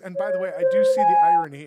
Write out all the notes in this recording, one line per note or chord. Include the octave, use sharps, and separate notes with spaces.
C#5
C5
G#5